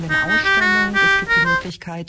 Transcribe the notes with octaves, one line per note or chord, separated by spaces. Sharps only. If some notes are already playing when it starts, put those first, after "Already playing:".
D#4
D#4
G4
F#4
G4
A#4
C5